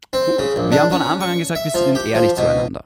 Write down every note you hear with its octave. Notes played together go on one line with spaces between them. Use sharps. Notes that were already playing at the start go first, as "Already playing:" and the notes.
C4
C#3
A#1
D4
C#4
C#6
E5
F3
G4
F3
B2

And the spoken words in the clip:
Gut. Wir haben von Anfang an gesagt, wir sind ehrlich zueinander.